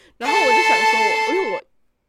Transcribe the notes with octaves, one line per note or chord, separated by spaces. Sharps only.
A4 A5 C6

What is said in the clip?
然后我就想说我，因为我